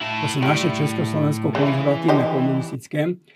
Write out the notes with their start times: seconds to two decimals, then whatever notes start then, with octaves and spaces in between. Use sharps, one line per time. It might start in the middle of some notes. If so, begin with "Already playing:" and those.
0.01 E4 A5
0.43 A2 G3
1.55 C#3 E3
2.08 D#3 G4 D#5